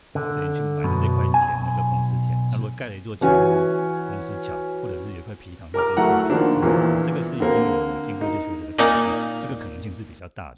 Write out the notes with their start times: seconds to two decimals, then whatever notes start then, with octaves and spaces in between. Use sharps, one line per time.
0.15 D3
0.84 F#2 B2
1.34 B1 G#5
3.21 E3 C#4 F#4 G#5
5.74 A#4 A#5 D6 F6
5.97 F#3 A3 E4 F#5 A#5
6.30 D3 D#3 F3 A#3 D4
6.63 E2 A#2 E3 F3
7.40 D3 A#3 C4
8.21 D#4
8.78 A#2 A#3 D#4